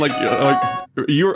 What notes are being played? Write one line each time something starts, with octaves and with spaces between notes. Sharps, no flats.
D#5 F#5
F#4
F#4
C#5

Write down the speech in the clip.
like like you.